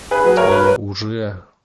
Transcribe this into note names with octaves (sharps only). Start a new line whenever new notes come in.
G#4 B4
F#3
A#4 C#5
B4